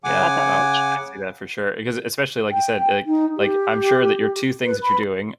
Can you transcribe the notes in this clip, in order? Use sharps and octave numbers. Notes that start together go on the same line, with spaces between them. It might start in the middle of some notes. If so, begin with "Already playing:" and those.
C#3 F#5 G#5 D6
G5
D#4
G4
B4
B5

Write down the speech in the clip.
yeah, that's out of reach. I see that for sure. Because especially like you said, like like I'm sure that your two things that you're doing